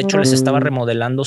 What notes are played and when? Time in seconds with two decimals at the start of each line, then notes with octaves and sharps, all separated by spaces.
0.01 G3
0.12 G3
0.23 C3